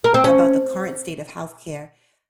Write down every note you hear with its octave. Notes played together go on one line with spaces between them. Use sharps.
A#4
C4
C#4